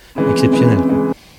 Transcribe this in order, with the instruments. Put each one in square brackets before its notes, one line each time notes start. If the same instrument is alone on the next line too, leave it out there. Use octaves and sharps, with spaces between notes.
[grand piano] C#3 E3 G#3 [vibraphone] C4
[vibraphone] B3
C4
[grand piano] C#3 E3 G#3
C#3 E3 G#3